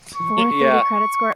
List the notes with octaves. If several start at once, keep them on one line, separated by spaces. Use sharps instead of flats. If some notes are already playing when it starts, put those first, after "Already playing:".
C#6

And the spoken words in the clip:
430 Yeah. credit score.